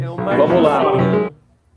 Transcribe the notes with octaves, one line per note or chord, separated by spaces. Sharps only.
B1
B2
E2
A4
G4
F#2
G#3